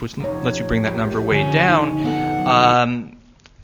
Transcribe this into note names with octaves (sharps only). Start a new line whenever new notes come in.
F1 F3 D#4 C#5
A#1 G4
D3 C#4
D#4
B3 A4 F#5
F#3